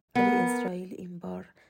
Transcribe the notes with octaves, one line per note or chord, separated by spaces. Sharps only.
B3 A#4